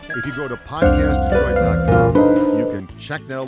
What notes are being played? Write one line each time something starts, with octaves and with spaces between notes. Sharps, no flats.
F6 G#6
C2 F2 D4 C5 F5 F#5 F6
B4 D5
E2 F5
A#2 F4
D4 D#4 A4 B4 C5